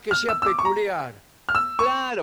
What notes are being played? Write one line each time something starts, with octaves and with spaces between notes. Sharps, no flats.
F6
E6
E6
D6
C#6
A#5
F6
E6
C#6